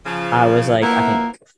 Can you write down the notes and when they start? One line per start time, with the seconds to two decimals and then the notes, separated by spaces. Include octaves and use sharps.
0.06 C#3 F3
0.82 F3 A#3 B3 E4